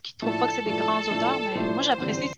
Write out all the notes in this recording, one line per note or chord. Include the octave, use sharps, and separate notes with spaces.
A2 F3 A3 D4 A4
A2 F3 A3 D4 A4
A2 F3 A3 D4
A2 F3 A3 D4 C5
E2 D3 G3 C4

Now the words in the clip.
qu'ils trouvent pas que c'est des grands auteurs, mais moi, j'apprécie ce